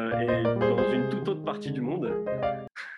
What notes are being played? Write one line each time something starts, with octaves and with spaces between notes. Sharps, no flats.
A#2 D5 F5
C5 D#5
A#2
A#4 D5
G3
G#4 C5
G#3 G#4 C5
C3
D#3
G#3
D3
F3
A#4
G#3 G#4
C5 D#5
C3
D#5
D5 F5